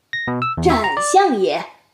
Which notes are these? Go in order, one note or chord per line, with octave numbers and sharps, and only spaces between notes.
A#6
B2
E6
E2
E5
A#5
D5